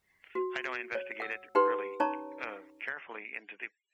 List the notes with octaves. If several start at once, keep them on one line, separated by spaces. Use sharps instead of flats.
F#4
C#5
F#5 E6
D#4 G4 B4 F#5 C6
C#4 D#4 C#5 A5 A#5 C#6